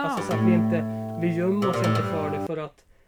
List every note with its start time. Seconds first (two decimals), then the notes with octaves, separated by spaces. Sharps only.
0.17 G2
0.31 A2
1.62 C3
1.73 A#2
1.84 A2
1.95 G2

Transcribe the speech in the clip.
alltså, så att vi inte, vi gömmer oss inte för det för att